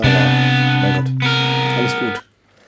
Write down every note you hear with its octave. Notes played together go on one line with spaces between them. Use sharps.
C3 B3 D4
B3 A#4